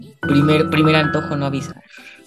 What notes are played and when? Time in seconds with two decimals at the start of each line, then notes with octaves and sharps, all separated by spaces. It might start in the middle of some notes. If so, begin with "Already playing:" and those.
0.23 F#2 E3 F#6
0.32 E6
0.42 D#6
0.51 E6
0.76 D#6
0.85 E6
0.94 F#6
1.04 G#6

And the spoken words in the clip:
Primer, primer antojo, no avisar.